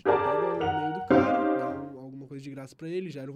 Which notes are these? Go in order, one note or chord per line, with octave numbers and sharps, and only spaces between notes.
G4 G#4 A#4 D5 A5
A#4 F#5 F7
C4 C#4 D#4 G4 C5 F5